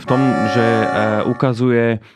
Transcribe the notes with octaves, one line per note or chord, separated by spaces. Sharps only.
C#4 F#4 D5